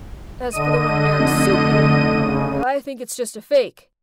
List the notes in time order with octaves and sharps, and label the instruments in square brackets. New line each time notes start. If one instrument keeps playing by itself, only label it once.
[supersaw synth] D3 D#5 D#7
[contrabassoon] F1
[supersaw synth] C#3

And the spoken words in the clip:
As for the one in Eric's soup bowl, I think it's just a fake.